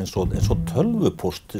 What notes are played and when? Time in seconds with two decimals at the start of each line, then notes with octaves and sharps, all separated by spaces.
0.17 G2
0.25 C#3
0.34 G#2
0.42 G3
0.51 E3